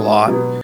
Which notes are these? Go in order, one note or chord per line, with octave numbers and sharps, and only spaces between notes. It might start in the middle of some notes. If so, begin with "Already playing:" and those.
Already playing: G#3 B3 D#4 F#4
B2 F#3 B3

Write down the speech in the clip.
lot